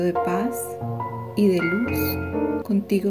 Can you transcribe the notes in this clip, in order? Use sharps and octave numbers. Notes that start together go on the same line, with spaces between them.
A#4 F5 C6
A#2
B5
F6 C7 C#7
F1 B1 A4 F6 D#7
A3 D4 D#4 A#4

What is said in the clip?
de paz y de luz contigo